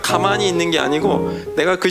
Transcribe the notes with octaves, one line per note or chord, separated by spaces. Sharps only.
B2 G#3 D#4 D#5 F#5
F#4 A#4
G#4
F#4
F2 D#3 G#3 C#4 G#4
A#4
G#4
G#4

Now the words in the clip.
가만히 있는 게 아니고 내가 그